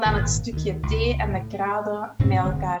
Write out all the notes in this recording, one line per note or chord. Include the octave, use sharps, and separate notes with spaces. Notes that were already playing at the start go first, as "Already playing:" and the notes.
G#1 A#2 D#3
D2 D#3
C#2
A2
G#2 B2 C4 C#4
E1 D3 G#3 C4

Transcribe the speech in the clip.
dan het stukje thee en de kruiden met elkaar